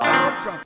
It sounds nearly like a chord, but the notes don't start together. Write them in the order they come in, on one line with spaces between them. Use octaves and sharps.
A#2 D4 F3 D#3 C4